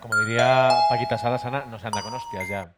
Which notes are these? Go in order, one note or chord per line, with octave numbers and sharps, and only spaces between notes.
F6
E5
G#5
A#5
C7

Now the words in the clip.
como diría Paquita Salasana, no se anda con hostias ya.